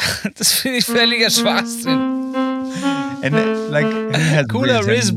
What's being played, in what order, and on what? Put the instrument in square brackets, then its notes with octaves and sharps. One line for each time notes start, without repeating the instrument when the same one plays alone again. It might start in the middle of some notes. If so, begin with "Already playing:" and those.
[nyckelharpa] A#3
A#3
C4
C4
C#4
A3
A3